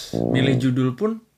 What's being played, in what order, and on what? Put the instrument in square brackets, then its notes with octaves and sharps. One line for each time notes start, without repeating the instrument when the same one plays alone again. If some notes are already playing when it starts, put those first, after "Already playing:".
[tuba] A#1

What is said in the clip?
milih judul pun